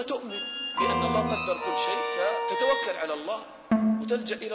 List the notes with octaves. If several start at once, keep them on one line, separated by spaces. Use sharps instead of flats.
F6 G#6
E2 A#3 B3 C5 B5 C6 D6
D#6 E6
A#4 D5 F#5 A#5
G#6 A#6
A3